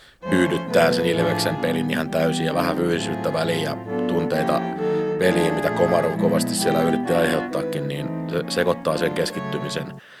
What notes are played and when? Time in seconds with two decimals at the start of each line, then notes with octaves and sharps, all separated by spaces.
0.22 F3 A3 C#4 C5
0.67 B2 F#3 A3 B4
1.13 A2 F3 A3 D4 F4 G#4
1.59 A#2 G3 B3
2.04 E3 G3 B3 G4
2.50 D3 G3 C4 D#4
2.95 A2 F#3 A3 C4 F4 G#4
3.40 A2 F#3 A3 C4 F4
3.86 F#3 B3 D4 F4 A4
4.31 F3 A#3 C#4 E4 G4
4.77 D#3 F#3 A#3 D#4 A4
5.22 D#3 F#3 A3 D4 F4 G#4
5.67 A#2 F3 A3
6.13 A#2 F3 G#3 B3 E4
6.58 B2 G#3 B3 E4 G4
7.05 F#3 B3 D4 F4 F#4
7.49 D#3 G#3 C4 E4 B4
7.95 E3 A3 C4 D#4
8.41 F3 A#3 C#4
8.86 F#3 A#3 D4 F4
9.31 C#3 F#3 A3 C#5